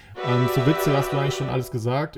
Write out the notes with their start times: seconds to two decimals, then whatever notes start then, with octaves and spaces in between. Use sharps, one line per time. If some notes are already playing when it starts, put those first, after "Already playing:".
0.17 F#4 G4 B4 D5 E5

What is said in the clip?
Ähm, zu Witzel hast du eigentlich schon alles gesagt.